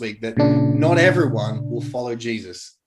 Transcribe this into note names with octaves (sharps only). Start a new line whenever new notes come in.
A#2 C#3 D4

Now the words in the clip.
week, that not everyone will follow Jesus.